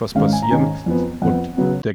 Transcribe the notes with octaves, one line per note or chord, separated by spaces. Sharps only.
G#2 D#3 G#3 C#4 F5
G#5
A#5
G#2 D#3 G#3 C#4 G#5
F2 F3 B3
F2 F3 B3 F#5
C#3 F#3 B3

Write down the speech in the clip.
was passieren. Und der